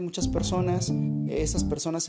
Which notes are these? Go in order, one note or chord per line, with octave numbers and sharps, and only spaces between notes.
D1 A1 G2 C4
E1 G2 G#3
A2 C3 F3
D3 A3 D4
A1
D1 D#2 G3 D4